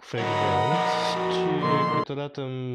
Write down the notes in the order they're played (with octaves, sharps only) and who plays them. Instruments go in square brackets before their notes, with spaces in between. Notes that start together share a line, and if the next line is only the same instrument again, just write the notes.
[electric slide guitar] D3 F#3 C#5 [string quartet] A#4 D#5 B5 [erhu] F#5
[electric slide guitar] F3 A4 D5
[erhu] F#4
[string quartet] A#2 D3 D#3 [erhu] C6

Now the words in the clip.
frecvent, ci câteodată